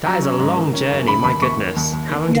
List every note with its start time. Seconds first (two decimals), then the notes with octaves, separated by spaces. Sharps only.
0.06 F#3 A#5
0.22 C#4
0.39 G#2
0.56 D#3
0.73 C#4
0.91 F#2
1.07 C#3 B5
1.24 D#2 B5
1.42 D#2 C#6
1.58 D#3
1.76 D#2
1.93 D#2
2.09 D#3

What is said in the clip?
that is a long journey. My goodness, how long did